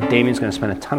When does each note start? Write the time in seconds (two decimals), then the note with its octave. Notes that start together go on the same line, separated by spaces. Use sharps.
0.01 C4 C#4 A4 D5